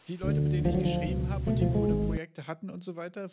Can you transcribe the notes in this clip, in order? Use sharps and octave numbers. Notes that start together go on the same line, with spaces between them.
D2 D3
D2 D3 F3
F#3
F3
C#2 B2
C#2 B2 A3
F3
G#3
G#1 G#2